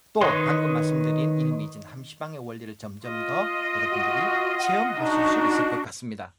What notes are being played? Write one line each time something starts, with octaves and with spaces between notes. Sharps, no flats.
D#3 B4 C#5 D#5 C6
F4 D#5
F#4
F#5
D4 D#4 F#4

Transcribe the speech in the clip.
또 방금 말씀드린 일미진 함시방의 원리를 점점 더 여러분들이 체험하실 수 있을 것 같습니다.